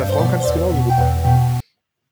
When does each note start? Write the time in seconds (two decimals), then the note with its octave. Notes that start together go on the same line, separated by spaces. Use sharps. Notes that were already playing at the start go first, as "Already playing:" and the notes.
Already playing: G2
0.09 C5
0.18 B2 D5
0.40 C5
0.45 E2 D5
0.72 B2
0.90 G5
0.97 E2 F#5
1.24 B2 G5